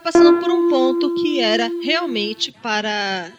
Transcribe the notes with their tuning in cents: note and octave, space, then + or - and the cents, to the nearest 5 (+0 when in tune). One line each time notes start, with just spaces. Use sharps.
F4 -35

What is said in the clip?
passando por um ponto que era realmente para